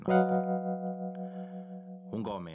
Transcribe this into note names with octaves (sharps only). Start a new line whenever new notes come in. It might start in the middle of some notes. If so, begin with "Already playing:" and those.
F#3 B4 D#5 F5 F#5